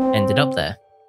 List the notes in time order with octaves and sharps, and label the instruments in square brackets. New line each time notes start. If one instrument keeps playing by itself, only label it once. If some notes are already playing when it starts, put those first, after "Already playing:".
Already playing: [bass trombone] C4